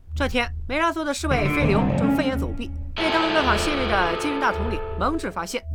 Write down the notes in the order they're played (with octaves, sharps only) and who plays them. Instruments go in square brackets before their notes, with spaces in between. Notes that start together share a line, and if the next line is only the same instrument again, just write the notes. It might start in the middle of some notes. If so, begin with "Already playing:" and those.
[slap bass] D3
D3
D#1
C2
F1
C#4
[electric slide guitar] F4 G#4 A4 C5 E5